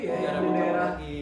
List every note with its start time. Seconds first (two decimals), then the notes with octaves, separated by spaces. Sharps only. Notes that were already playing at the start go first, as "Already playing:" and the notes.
0.07 G#3 B3
0.39 D#4 F#4 F#5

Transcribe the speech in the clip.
ya Nggak repot-repot daerah lagi.